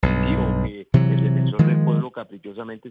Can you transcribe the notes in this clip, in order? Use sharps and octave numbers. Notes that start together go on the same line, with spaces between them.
B1 G2
C3 E3 F#3
D#3 F3 G#3